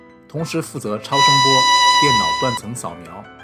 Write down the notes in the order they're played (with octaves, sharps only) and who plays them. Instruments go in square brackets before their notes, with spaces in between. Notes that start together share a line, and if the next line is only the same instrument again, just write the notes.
[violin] B5